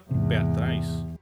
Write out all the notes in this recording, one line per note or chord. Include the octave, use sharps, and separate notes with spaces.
E2 G#2 C3